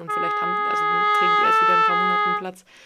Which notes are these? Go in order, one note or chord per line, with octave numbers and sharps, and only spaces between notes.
G#4
A4
G#4